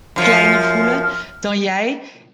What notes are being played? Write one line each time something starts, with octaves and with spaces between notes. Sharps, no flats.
F#2 F3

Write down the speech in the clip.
kleiner voelen dan jij.